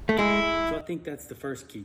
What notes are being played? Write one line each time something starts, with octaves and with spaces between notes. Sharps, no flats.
A3
G#3 E4